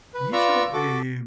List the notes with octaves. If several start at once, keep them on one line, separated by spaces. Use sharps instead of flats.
B4
F4 B4 D5 A#5 C#6 E6
F#4 A4 D6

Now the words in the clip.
Y eso